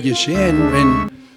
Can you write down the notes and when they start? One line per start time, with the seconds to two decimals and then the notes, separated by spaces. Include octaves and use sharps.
0.10 F4
0.35 D2 E5
0.57 G#3 D4
0.72 C#6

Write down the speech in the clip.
geschehen, wenn